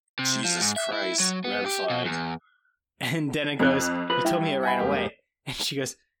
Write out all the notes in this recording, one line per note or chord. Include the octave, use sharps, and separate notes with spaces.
C3
F3
G#2
E5
E4
F#3
B3
G4
B2
E2
F2 F#6
F3 B4
G2 E4 G5
F#5 G#5 B5
E1 A#3 G4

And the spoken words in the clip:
Jesus Christ. Red flag. And Denna goes, "You told me it ran away," and she goes,